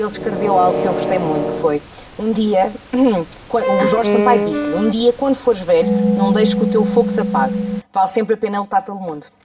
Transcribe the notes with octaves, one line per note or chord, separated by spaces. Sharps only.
A#2 D3 D#3 F#3
C5
G#3
D4
F#3 G#3 B4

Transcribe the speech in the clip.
ele escreveu algo que eu gostei muito, que foi, um dia, o Jorge Sampaio disse-lhe, um dia, quando fores velho, não deixes que o teu fogo se apague. Vale sempre a pena lutar pelo mundo